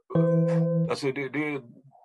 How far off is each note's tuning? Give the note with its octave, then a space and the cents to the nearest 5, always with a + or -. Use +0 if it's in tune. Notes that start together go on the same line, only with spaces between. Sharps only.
E3 -5 C5 -30